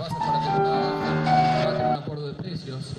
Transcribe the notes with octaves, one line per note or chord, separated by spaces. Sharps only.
A#5
D#2 A5
G3 G5
D3
D#2
C2 F#5
F#3 D#5
D5
D#5
A#2 F#5